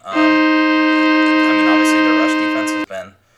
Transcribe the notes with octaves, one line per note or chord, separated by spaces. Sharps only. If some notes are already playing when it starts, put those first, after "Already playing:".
D#4 C5